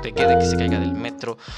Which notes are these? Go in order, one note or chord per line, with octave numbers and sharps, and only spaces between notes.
F2 A#4 F5 F#6
C#4